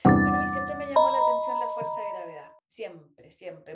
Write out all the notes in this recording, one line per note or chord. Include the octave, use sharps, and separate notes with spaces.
E2 G2 C3 F#5 D6 A6
D#5 A#5 B5